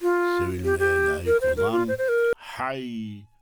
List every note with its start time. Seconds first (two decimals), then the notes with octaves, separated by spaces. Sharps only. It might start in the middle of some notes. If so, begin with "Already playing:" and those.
0.02 F4
0.64 G4
0.79 G4
1.26 A#4
1.41 C5
1.57 A#4
1.72 F4
1.88 C5
1.98 C5
2.09 A#4